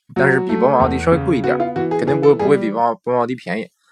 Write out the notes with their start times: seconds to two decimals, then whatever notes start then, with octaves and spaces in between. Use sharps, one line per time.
0.16 F#3 F#4
0.49 A3
0.80 E2
1.12 C#3
1.44 B3 F#4
1.60 F4
1.76 E3 F#4
1.91 G#4
2.07 E3 G#4
2.23 A4
2.39 G3 G#4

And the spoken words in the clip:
但是比宝马、奥迪稍微贵一点，肯定不会不会比宝马、宝马、奥迪便宜，